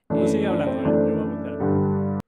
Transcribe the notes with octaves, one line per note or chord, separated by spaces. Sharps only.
F#2 E3 A3 D4
D4
C4
F#2 E3 A3 D4
G2 D3 G3